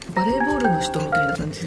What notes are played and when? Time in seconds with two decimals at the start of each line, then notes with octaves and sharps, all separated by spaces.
0.16 C5 A#5 A#6
0.32 G4
0.40 G#5 G#6
0.48 G4
0.64 C5 G5 G6
0.80 C5
0.97 C5
1.12 A#4 F5 F6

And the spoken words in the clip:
バレーボールの人みたいな感じ。